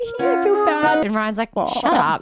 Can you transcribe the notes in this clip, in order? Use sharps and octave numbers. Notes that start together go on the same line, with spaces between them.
A#4
C#4 F4 F#5
G#4 D#6
D#4 B4 F#5 F#6